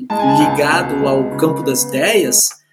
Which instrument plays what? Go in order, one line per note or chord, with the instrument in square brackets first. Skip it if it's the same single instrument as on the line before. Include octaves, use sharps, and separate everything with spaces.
[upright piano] G#3 A5
G#5
A5
C#2
B2
G#3
C#3
B3
G#3
G#3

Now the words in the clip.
ligado ao campo das ideias,